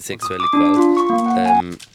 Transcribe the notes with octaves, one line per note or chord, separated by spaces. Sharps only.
D#6
D6
D4
F4
C#6
A#3
F#5
G#5